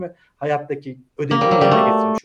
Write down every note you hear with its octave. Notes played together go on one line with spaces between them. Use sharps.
A#3
G3
F#3
G3
A3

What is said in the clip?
ve hayattaki ödevini yerine getirmiş